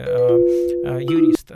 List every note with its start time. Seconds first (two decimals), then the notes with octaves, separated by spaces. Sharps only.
0.06 B4
0.18 B4
0.29 F4
1.08 E4
1.16 D#4